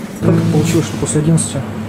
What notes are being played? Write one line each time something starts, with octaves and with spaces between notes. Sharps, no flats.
A2 E3 F#3